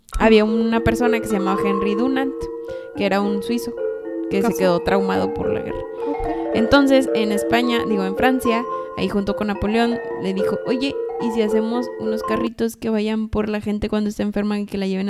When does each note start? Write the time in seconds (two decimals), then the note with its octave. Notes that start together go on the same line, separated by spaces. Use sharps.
0.13 E6
0.20 F4 D6
0.48 A#4
0.75 E4
1.03 A4 C5
1.30 E4 E6
1.39 D6
1.47 C6
1.55 G4 A#4 D6
1.85 E4
2.13 A#4
2.40 F4
2.68 C5
2.95 D4
3.23 F4 A#4
3.50 F4
3.77 A4 C5
4.05 E4
4.33 A#4
4.51 A#5
4.60 F4 A5
4.87 A#4 G5
5.15 D4 G5
5.43 A4 C5
5.70 F4
5.98 A#4 A5
6.14 G5
6.25 E4 F5
6.45 D5
6.52 A4 C5 E5
6.80 E4
7.07 A#4 D5
7.30 E5
7.35 E4 D5
7.63 G4 A#4
7.90 D4
8.17 A4 C5
8.45 F4 C6
8.72 C5
9.00 F4
9.28 C5
9.55 F4 A#5
9.67 G5
9.73 A5
9.83 A#4
9.92 E5
10.10 F4
10.38 A4 C5
10.66 F4
10.92 A#4
11.09 G5
11.20 F4 A5
11.48 A4 C5
11.75 F4
12.03 A4 C5
12.24 C6
12.30 E4 A#5